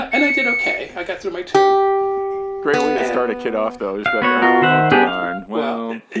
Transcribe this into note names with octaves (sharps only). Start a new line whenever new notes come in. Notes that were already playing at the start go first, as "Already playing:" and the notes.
C#7
G4
B3
F5
B3 F#4 C#5
F4 F#4 A#4
D#3 C5 E5 F#5
B3 D4 G4 G#4 D5
F5